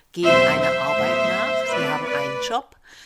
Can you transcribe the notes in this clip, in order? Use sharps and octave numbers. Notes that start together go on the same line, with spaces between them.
E2 B2 F#3 A3 C4 C5 E5
C5 E5
A2 F#3 B3
B2 A3 C4 B4 D5
B4 D5